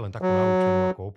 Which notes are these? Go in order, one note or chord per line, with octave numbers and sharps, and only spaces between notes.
F#3